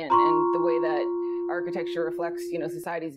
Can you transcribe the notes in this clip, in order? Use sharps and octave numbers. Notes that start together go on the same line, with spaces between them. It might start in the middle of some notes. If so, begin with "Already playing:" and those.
F4 A#5 C6 C#6